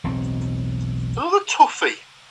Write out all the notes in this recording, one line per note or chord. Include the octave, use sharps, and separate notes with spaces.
E1 B1 A2 C4